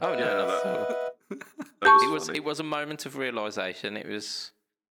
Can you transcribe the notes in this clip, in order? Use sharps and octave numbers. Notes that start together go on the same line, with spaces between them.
B4 D#5 E5 F#5
G4 A5 C#6